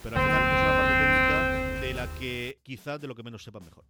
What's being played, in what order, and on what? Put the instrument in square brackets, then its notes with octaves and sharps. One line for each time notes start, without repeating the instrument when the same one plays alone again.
[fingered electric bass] F#1 D#2 D3 [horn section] C4